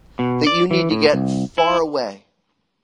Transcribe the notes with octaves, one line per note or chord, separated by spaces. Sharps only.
B2
D5
E3
A2
C2
E4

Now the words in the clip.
that you need to get far away.